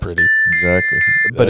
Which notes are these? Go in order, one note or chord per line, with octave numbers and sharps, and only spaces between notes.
A6
C7
C7